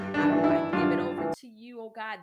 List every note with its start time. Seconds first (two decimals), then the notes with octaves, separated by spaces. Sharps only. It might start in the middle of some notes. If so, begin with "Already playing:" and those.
Already playing: G2
0.14 D4
0.30 E3 A3
0.44 E4
0.73 G2 D4 F4
1.18 E3 A3